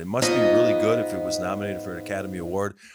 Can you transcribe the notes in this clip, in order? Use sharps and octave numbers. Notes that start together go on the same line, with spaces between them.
G#2 F3 B3 D#4 D#5 A#5